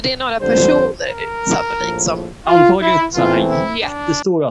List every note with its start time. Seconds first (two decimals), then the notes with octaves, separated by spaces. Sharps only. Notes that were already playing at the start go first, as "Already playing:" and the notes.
0.41 F2 D3 G3 C5
1.09 A#4
1.78 A#1 A2 F3
2.46 F4
2.81 E4
3.14 E2 E3 A3 C4 F4
3.49 E4
3.83 D4